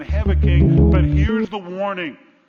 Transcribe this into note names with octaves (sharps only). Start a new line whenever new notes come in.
D2
D2 G3
C#3 G#3
E3 G3
D2 G#3
D3
D2
A3